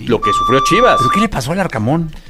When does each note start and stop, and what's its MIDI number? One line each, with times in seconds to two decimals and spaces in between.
0.22 1.23 86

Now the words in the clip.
Lo que sufrió Chivas. ¿Pero qué le pasó al Arcamón?